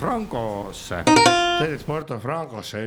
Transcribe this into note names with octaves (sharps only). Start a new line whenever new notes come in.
D#4
A#4
F4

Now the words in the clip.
Francosse, sõidaks Porto Francosse.